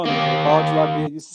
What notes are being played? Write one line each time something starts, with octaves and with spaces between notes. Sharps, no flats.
D#2 A#3